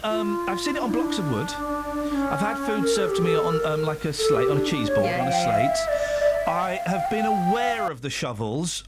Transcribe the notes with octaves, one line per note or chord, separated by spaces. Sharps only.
F4
D4
E4
D4
D4
C#4
A#4
A4
G4
A4
A#4
A4
G4
D4
D4
C#5
F5
G5
F5
E5
D5
E5
G5
F5
G5
F5
G5
F5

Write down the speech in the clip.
Um, I've seen it on blocks of wood. I've had food served to me on um, like a slate, on a cheese board, Yeah, on a yeah, yeah. slate. I have been aware of the shovels.